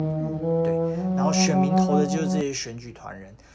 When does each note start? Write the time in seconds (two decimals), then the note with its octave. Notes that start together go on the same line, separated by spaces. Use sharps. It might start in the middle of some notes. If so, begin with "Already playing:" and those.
Already playing: D#3
0.32 D#3
0.40 E3
0.95 F3
1.01 F#3
2.16 F3
2.23 F#3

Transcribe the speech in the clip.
嗯，对。然后选民投的就是这些选举团人，